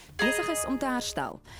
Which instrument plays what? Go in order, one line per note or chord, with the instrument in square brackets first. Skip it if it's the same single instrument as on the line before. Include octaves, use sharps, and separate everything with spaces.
[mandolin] G#4 D#5 A#5